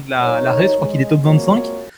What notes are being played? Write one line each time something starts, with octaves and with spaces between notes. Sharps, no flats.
F#3 D#4 A#4 C#5
G#3
F3 G#3 A#3 C4 F#4 C#5